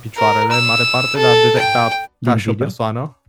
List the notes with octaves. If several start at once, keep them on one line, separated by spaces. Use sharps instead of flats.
A#4
E6
A4
G5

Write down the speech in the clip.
picioarele în mare parte, dar detecta ca și o persoană.